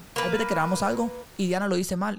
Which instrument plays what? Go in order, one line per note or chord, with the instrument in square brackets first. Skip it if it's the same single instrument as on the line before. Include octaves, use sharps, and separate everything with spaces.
[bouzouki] A#3 B4